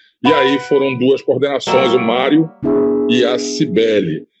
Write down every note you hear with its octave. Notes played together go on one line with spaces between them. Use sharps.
B4 F#5 B5 D7
F#3 G3 A#3 E5
B3 D4 E4 G#4 E5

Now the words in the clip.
e aí foram duas coordenações, o Mário e a Cibele.